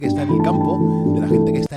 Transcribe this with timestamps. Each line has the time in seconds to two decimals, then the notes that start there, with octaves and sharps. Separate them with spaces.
0.03 G2 G5
0.29 E3 A3 B5
0.40 A5
0.50 G2 G5
0.61 A5
0.79 E3 A3
1.05 G2
1.30 E3 A3